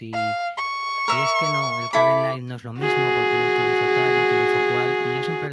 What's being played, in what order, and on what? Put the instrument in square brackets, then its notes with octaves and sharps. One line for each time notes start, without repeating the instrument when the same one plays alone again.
[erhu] F5
C#6
[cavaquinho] A#4 E5
[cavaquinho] E4 A4 B5 [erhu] D6
[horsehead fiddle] F#4 G#4